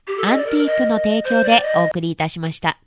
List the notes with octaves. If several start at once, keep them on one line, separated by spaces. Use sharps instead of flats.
G4
A4
D#5
D5
A#4
D#5
C5
D5
D#5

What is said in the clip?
アンティークの提供でお送りいたしました。